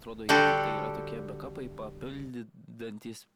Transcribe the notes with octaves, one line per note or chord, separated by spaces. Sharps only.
D3 G3 F#4 G4 A4